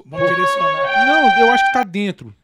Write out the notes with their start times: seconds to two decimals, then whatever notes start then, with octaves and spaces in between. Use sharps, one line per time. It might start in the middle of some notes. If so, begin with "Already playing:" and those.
0.18 C#5
0.87 G5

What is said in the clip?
Vamos Pô. direcionar. Não, eu acho que tá dentro.